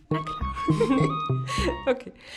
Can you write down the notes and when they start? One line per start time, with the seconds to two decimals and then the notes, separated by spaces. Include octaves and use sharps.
0.11 D#3 C#6
0.26 D#6
0.41 C2 C#6
0.55 C#6
0.70 D#3 C6
0.89 C#6
1.00 D#3
1.10 D#6
1.30 C3
1.49 C#6
1.58 C2
1.68 A#5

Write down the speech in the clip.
Na klar. okay.